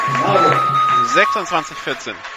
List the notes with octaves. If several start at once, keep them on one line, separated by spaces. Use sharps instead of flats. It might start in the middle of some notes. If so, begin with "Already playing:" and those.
Already playing: C#6
E6
D#6
D#6
D#6
C#6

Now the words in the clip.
Marburg. 26-14.